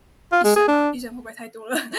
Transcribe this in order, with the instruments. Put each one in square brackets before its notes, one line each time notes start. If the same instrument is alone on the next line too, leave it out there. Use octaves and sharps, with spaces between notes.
[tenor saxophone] F4
G#3
G#4
D4